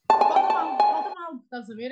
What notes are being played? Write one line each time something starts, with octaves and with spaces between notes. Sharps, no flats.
A5
G#5
G5
A5
G#5